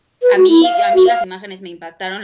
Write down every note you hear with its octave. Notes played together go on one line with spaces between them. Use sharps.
B4
F#4
E4
F5
F5
F#4
F5